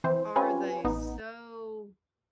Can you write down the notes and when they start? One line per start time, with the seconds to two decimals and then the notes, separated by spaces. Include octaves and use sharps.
0.04 E3 C4 C5
0.36 C4 C#4 F4 G4 B4 G#5
0.84 A1 B3 D#4